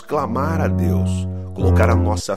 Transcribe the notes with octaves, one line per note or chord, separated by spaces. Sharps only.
F#2
F2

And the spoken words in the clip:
clamar a Deus, colocar a nossa